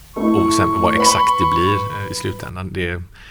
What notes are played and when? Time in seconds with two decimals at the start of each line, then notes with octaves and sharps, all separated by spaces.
0.16 A3 E4 C#6
0.97 B4 B5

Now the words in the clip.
och sen vad exakt det blir i slutändan, det,